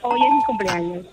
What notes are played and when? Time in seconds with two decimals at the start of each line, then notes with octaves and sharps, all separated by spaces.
0.11 A#5
0.21 A5
0.31 A5